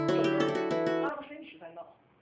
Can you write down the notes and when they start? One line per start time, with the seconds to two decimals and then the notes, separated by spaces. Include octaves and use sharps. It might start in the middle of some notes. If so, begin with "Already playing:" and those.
Already playing: D3 E4
0.08 F#3 F#4
0.24 G4
0.40 D4 A4
0.48 E4
0.55 F#4
0.71 E3 E4
0.86 F#4